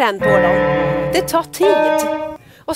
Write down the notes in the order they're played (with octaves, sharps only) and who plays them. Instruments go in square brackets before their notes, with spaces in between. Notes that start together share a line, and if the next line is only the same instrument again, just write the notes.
[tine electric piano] B1 C5 A#6 [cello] D3 E3
[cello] D#4 [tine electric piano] D5 A5